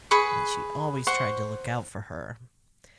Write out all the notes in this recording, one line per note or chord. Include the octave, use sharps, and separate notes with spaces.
G#4 B4 B5 C#6
C5 F#5 C#6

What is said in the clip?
and that she always tried to look out for her.